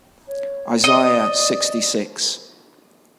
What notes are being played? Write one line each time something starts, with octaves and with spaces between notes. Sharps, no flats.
C#5
D5 D#5